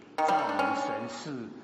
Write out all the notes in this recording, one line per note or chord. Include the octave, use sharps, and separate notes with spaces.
D#3
G3
A4
D4
C#4